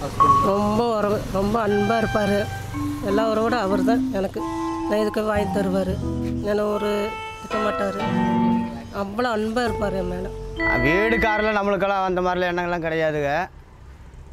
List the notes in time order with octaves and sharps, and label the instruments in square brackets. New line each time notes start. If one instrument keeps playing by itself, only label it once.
[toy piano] C#6
[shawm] G5
[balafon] D4
C#4
D#4
C4
[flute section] E4 G#5 A5 C6
[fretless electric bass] F2 E3 F#3 [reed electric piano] G5 A#5
[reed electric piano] C#4
[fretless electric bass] D#2 B2 [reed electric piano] F3
[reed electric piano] G#3 B3 E4
[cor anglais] A4
[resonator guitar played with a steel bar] C4 B4 [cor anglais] E5
[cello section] A#2 E3 F#3 [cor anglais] A#4 [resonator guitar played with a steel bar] D5 G5 A5
[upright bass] F#1 [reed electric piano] A4
[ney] E4 [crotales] B6 G7